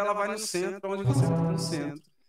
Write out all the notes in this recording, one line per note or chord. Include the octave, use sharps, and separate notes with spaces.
B2
C#4
C3
E3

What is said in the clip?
ela vai no centro, onde você está no centro.